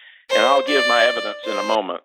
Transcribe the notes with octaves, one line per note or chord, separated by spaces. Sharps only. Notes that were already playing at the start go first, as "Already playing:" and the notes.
C5
D5
C5